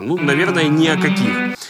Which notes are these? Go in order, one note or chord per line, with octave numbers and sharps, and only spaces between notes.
E3
F3
C#3
F#3
F#3
G3
B3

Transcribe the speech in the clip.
Ну, наверное, ни о каких.